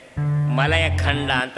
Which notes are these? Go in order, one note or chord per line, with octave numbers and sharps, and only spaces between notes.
D3
F1
C3